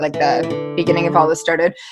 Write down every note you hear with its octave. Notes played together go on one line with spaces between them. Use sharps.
E3
E3
D3
D3